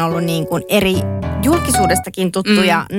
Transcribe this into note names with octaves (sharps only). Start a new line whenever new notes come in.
F#4 A4 C#5
G2 C3 G3
E2 B2 D3
D5
F#5